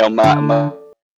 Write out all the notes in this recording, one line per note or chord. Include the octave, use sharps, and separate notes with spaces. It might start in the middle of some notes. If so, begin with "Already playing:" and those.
D3